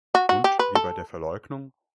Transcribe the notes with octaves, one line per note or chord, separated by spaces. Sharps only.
F#4
F#4
G4
B4
A4